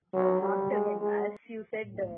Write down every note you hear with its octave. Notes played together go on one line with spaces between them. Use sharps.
F#3
G3
G#3
G#3